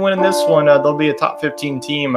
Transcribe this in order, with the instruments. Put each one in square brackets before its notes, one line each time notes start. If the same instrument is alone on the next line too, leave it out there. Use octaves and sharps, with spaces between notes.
[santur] D4 F4 G#5